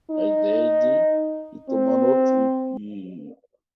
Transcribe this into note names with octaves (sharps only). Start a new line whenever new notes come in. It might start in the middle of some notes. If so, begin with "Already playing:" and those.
D#4
C4